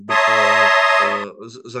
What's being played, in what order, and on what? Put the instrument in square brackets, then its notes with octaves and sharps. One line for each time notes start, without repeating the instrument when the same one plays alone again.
[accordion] C#5 E5 A5 A#5 C6 D#6